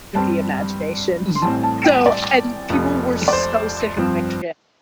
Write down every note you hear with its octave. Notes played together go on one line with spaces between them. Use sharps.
G2 G3 C4 A5
C6
A1 A2 G3 C4 A5
A5
G5
D5
F1 F2 C3 F3
D5
C5
G2 F3 C4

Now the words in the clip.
the imagination. Mhm. So, and people were so sick of my shit